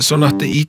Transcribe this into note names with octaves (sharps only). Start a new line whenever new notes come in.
G2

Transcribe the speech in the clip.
Sånn at i